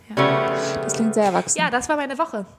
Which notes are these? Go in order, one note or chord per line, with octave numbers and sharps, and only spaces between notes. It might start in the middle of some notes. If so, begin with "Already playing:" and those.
C#3 F3 G3 A3 B3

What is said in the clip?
Ja. Das klingt sehr erwachsen. Ja, das war meine Woche.